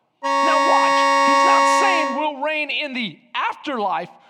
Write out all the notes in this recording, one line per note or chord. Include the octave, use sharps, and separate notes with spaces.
C#4 A#5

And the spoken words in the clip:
Now, watch, he's not saying we'll reign in the afterlife,